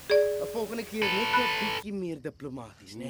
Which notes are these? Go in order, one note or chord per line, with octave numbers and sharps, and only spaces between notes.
G#4 D5
A4 B4
B5 F#6